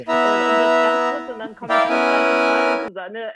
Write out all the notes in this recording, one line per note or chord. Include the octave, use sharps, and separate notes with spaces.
B3 E4 E5 A#5
E4 A#4 D5 E5 F5 G5
B3 C#4 E4 A#4 G#5